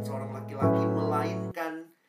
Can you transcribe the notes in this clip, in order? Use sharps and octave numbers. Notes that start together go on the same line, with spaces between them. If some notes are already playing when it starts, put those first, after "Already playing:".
Already playing: A2 G#3 B3
A2 F#3 C#4 E4 B4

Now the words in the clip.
seorang laki-laki, melainkan